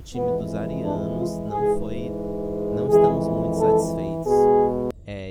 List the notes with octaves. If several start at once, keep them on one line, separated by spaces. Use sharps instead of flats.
F2 E3 G#3 B3
D4
F4
G#2 E3 G#3 G#4
F2 E3 G#3 G#4
A4
B2 G#3 G#4